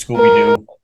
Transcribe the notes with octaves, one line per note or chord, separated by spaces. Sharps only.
A#4